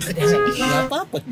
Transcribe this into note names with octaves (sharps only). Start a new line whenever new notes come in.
G#4
B3 C4 C5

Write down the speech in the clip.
Jangan. nggak apa-apa cuy.